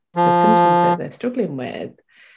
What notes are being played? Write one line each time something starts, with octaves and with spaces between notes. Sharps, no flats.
F3